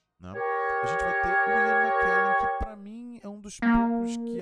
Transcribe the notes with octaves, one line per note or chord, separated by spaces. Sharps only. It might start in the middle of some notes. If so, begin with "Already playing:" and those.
G4 A#4 C#5
A#3